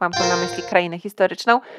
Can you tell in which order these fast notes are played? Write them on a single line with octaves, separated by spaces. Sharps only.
G5 F4 C5 A#4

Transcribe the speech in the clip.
mam tu na myśli krainę historyczną,